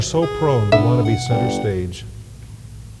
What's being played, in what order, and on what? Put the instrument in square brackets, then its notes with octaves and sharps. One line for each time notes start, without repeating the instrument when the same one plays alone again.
[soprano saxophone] G#4
[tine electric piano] B2 [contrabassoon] D3 [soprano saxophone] B3 [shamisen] E5
[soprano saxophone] F#5
[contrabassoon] G1 [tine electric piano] B4 D5 G5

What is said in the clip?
so prone to want to be center stage.